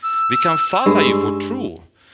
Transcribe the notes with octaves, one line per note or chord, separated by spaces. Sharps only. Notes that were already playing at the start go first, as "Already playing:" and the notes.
E6
G2 G#3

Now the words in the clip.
vi kan falla i vår tro,